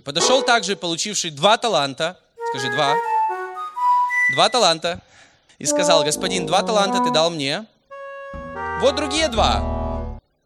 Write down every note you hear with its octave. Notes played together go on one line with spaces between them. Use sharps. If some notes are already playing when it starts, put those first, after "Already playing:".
F#4 A4 B4
A#4
G#4
A#4
A5
F#4
D#6
B5
B6
D4
G#1
F#3
B3
C#5
E2
G4 A#4
F#4 G#4
D2 F5
D1 E2 B2 E3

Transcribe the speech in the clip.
«Подошел также получивший два таланта, скажи два, два таланта, и сказал, господин, два таланта ты дал мне, вот другие два.